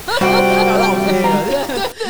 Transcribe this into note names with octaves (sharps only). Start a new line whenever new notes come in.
F2 C3 G3 F#4 G5
F5 A#5